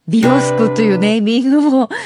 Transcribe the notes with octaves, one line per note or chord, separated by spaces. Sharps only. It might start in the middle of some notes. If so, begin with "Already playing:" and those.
C3 D4 B4